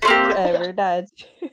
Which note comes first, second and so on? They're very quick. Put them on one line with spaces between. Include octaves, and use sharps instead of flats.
A3 C4 A#3 G4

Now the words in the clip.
É verdade.